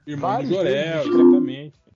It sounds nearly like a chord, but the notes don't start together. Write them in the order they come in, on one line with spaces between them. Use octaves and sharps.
D4 F4 C4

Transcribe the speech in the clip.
Irmão do Jorel, exatamente.